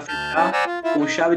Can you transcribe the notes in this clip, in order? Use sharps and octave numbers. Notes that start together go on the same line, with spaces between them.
D2 A5 F6 G6
F#3 C#4 E4 A5
C5 D5 F#5 G#5 A#5 E6
F4
E4 F4 E5
D#4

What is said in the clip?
fechar com chave